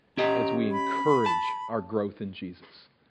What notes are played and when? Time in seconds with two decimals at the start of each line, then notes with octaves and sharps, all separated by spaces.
0.17 C#4 G4 D#5 A#5
0.72 B5
1.26 A5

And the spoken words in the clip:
as we encourage our growth in Jesus